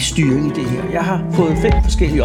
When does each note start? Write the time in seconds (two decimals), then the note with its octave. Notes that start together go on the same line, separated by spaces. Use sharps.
0.22 A2 F#4
0.50 F#3 F#4
0.78 E3 G4
1.06 E3
1.33 F#3 A4
1.41 G#4
1.50 G4
1.59 F#3 G#4